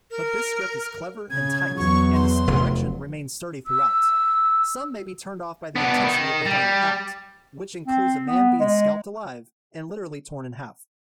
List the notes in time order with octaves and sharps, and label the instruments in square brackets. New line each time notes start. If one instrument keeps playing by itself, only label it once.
[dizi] A#4
[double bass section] C#3 [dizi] G#6
[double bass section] E2 F#3 [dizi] C#6
[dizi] C6
[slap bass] F1
[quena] E6
[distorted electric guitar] B3 D4
D#3
G3
[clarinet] C4
B3
G#3